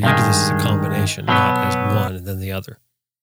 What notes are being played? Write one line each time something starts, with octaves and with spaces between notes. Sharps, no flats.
G2 D#3 G#3
B2 F#3 B3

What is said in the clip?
You do this as a combination, not as one and then the other.